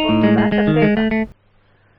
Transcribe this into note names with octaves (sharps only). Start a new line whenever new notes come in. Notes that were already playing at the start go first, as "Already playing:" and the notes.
Already playing: D#4
A2
G#3
G#3
G#3
D#3
G#3
A3
A3